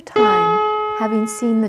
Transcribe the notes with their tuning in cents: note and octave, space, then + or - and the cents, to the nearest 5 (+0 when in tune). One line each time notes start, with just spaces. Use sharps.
G#4 +40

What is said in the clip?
time, having seen the